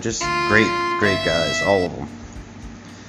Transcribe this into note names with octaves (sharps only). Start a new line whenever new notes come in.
F4
E5